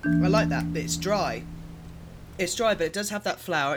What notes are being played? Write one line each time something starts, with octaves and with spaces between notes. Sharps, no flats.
D#2 E3 A#3 D4 G6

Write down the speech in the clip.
I like that. It's dry. It's dry, but it does have that flour.